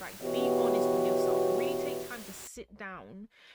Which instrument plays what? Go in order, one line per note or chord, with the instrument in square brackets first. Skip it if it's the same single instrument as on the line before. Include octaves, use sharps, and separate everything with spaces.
[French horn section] B2 E3 B3 F#4 G4 C#5